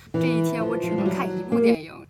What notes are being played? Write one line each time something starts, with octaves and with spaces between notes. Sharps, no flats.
E3
F3
F3
G#3
G3
F#3
A#3